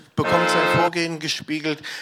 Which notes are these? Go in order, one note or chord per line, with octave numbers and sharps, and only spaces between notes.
A#2 F3 D#4 A4 C5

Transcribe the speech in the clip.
bekommt sein Vorgehen gespiegelt